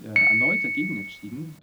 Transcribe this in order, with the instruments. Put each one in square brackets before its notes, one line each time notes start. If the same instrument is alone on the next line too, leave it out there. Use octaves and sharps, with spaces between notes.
[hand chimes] C#7